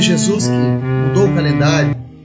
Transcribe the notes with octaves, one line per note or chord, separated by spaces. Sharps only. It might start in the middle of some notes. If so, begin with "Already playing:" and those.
Already playing: A3
B2
C3
D3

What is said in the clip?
Jesus que mudou o calendário,